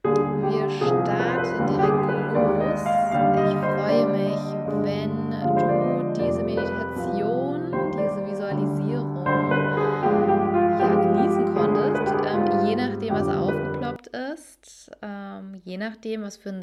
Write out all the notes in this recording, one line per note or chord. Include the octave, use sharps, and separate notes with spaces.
D#2 D3 G3 G#4
G4
C2 C3 F3 G#4
B4
C5
B4
D#2 D3 G3
G4
G#4
B4
D#2 D#3 G#3 D5
D#5
F5
D#2 D3 G3 F5
D#5
C5
D#2 D3 G3 D5
D#5
G2 D3 G#3
D#2 D3 F3 G#3 F5
C5
D5
D#5
F2 C3 G3 D5
B4
C2 C3 F3
D#2 D#3 G3 C5
D5
D2 D3 G3
D2 D3 G3 C5
B4
G#4
G2 F3 G#3 G4
G4
F4
G2 F3 G#3 G4
G4
D2 D3 G#3 G#4
G#4
B4
G4
G#4
G#2 G3 F4
F2 D3 G3 G4
B4